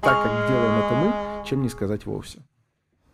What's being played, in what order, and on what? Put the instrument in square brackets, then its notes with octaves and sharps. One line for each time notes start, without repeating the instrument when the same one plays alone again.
[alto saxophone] G#3 [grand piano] G#4 C#6 F6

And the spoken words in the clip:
так, как делаем это мы, чем не сказать вовсе.